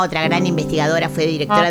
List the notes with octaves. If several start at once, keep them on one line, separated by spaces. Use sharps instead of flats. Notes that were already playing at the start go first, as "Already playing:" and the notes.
D3 G3 C4
G#3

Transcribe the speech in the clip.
otra gran investigadora, fue directora